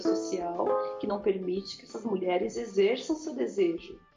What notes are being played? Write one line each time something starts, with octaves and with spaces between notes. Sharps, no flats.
E4 A4
G#4 C5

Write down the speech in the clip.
social que não permite que essas mulheres exerçam seu desejo